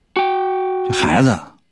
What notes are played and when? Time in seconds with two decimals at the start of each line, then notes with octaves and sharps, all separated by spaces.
0.16 F#4 G5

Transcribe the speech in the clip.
这孩子